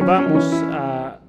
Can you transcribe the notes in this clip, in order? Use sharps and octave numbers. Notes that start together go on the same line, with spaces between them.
F#3 C#4
C#4
D#3
E3 C#4
E4